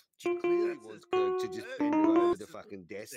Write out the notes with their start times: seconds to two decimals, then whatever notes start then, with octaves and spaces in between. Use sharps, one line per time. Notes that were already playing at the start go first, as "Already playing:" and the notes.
0.26 F4
0.44 F4
1.13 F#4
1.81 D4
1.93 D#4
2.04 E4
2.16 F4